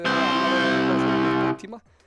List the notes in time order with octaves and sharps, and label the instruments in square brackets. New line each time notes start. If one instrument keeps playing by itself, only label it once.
[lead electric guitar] C2 C5